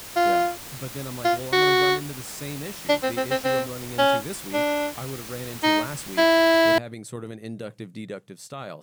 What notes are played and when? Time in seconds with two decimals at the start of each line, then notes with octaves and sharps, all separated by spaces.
0.16 F4
1.25 F4
1.53 F#4
2.89 D4
3.03 C4
3.17 C4
3.31 C4
3.44 C4
3.98 C#4
4.54 D4
5.63 D#4
6.18 E4